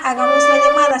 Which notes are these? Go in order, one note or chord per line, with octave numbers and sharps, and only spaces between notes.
D5